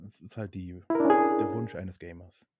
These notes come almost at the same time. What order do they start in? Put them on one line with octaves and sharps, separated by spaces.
E4 A#4 D4 C#4 G#4